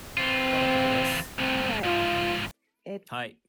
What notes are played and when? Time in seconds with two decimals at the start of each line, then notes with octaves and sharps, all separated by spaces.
0.18 E3 C4 F4
1.39 C2 A2 C4
1.84 G#2 F3 F4